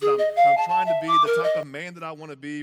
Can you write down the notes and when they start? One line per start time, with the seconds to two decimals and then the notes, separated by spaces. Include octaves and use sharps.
0.02 G#4
0.18 D#5
0.36 F5
0.57 A5
0.69 A5
0.86 E5
1.07 D6
1.27 A#4
1.43 D#5